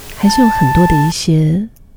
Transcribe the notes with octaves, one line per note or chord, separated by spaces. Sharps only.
A5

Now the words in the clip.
还是有很多的一些